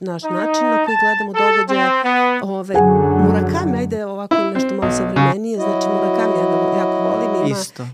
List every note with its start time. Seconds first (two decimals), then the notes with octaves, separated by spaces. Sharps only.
0.24 D#4
0.87 A5
1.35 A4
1.70 C4
2.04 B3
2.74 F#2 D3 F#3 G#4 F#5 G#5
4.31 E4
4.55 C4
4.82 B1
5.16 C#3
5.58 F#3 E4 F#4 D#5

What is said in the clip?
naš način na koji gledamo događaje, ovaj, Murakami, ajde ovako nešto malo savremenije, znači Murakami, ja ga jako volim. Ima Isto.